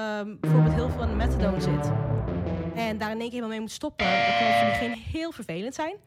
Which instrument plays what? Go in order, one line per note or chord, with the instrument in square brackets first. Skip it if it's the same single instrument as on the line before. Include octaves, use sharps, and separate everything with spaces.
[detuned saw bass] D#3
D#2
E2
C2
F#3
D3
A2
B1
F2
E3
[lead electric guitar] D5 F5